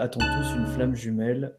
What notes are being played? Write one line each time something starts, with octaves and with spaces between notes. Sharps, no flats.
C#2 C#3 D#4 A5 F#6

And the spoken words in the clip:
A-t-on tous une flamme jumelle?